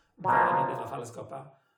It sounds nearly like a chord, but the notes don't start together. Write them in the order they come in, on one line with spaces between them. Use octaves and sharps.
F#3 B2 A#3 F3